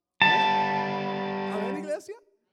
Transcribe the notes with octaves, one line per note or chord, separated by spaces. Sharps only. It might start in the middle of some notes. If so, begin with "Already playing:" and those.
G3 B3 A5